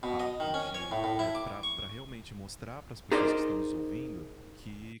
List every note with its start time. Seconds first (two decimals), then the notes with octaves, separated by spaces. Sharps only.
0.03 B2
0.20 D#5
0.40 D#3
0.54 C#4
0.74 C#5
0.92 A2
1.04 A2
1.19 E4
1.35 D6
1.63 C#6
3.12 D#4 G#4 A#4 C5 D5 D#5